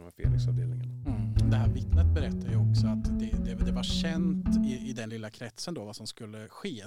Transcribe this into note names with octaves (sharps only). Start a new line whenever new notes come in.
B2
A2
A2
F#2
E2
F#2
A2
A3
A3
F#3
F#3
F#3
F#3
A3